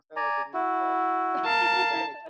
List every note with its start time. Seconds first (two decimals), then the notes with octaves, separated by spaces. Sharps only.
0.16 D5 G#5 A#5
0.54 E4 F#4
1.45 A#4 F5 A5